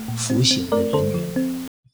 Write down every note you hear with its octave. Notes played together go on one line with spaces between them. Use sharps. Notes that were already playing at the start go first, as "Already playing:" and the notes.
Already playing: A3
A#2
C4
C4
A3 A#4 D5
D3 A4 C5
F3
C4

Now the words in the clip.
服刑的人员